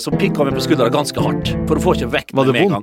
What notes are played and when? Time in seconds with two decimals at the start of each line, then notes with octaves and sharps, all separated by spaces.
0.12 D#3 E3 G#3 A#3
0.51 C3 E3
1.18 A1 D3 F3
1.43 D1 A2 E3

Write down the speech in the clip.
så pikka hun meg på skuldra ganske hardt. For hun får ikke vekk meg med en gang.